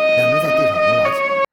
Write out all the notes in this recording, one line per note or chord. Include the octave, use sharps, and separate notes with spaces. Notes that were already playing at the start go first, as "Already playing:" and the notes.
Already playing: D#5
D#5
D#5
C#5